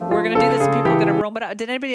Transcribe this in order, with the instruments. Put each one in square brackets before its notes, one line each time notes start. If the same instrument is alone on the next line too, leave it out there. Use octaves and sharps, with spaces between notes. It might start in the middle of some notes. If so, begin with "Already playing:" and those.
Already playing: [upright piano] F3 A3
F4
[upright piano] C#3 [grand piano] A4
[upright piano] C#3 [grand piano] G#4
[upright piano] E3 [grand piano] G4